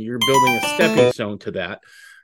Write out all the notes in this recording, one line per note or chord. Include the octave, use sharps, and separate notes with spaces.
C6
B5
G5
D4
A3
B2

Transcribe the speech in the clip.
You're building a stepping stone to that